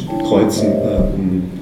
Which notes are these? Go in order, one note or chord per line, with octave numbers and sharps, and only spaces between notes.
D4 E4 C#5 G5 A5
G4 A#4 C5 C#5 D#5 E5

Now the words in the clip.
Kreuzen, um